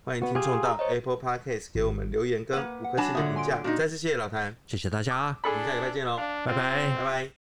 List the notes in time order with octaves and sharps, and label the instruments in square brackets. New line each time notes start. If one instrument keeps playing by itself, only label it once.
[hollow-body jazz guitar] B3 F#4
[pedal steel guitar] F4 G#4 [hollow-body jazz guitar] G4 [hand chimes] C6
[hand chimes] A#5
C5 C#5 D#5
[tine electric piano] G#1
[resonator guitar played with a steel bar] A#3 B4 [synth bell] F#5
[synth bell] F#5
[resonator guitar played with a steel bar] F#3 D4 A5 [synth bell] G#5 B5 D6
[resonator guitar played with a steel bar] A#2 D3 F#3 [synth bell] E5 D#6
[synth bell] G#5 C6 D7
[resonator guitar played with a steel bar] A#2 D4 D#4 [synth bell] F#4
[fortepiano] D6
[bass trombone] D4 [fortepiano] G#4 A4 B5
[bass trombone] D4 [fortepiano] F5
[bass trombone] C4 [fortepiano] F4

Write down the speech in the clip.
欢迎听众到 Apple Podcast 给我们留言跟五颗星的评价。再次谢谢老谭，谢谢大家，我们下礼拜见喽，拜拜，拜拜。